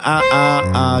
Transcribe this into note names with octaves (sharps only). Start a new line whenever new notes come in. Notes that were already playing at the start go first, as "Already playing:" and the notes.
C5
F#2